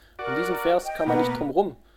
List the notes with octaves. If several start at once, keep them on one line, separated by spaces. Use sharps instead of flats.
F#4 A#4 D5
D#5 G5
B2 A#3 B4 F#5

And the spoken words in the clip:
Um diesen Vers kann man nicht drum rum.